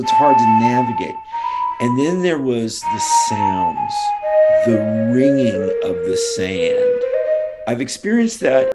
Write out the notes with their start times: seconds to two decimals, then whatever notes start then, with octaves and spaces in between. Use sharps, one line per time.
0.04 A5
1.33 A#5
1.43 B5
2.83 A#5
3.30 A5
3.76 G#5
4.22 D#5
4.69 C#5
5.55 A4
5.62 A#4
6.50 A#4
6.56 B4
7.02 C5
7.14 D#5
7.25 D#5
8.42 C5